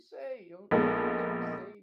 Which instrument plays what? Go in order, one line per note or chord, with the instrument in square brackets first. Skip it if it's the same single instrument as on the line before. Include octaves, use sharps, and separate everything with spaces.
[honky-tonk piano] A#1 G#3 A#3 B3 D#4 A4